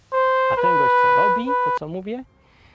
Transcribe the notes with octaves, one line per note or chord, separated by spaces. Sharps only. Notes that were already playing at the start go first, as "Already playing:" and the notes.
C5
B4
B4